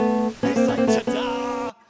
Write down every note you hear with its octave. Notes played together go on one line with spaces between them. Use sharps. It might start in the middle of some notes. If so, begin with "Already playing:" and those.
Already playing: A3 B3
B3 C#4
A#3 C4
B3 C#4
A#3 C4
A3 B3
B3 C#4